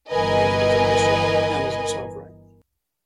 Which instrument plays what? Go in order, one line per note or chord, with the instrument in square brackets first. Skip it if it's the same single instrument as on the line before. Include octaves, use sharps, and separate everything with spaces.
[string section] G1 E3 A#4 B4 D#5 G#5